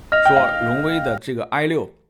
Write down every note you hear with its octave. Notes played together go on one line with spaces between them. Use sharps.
D#5 F6 A#6 F7
G5
F5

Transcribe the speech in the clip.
说荣威的这个 i 六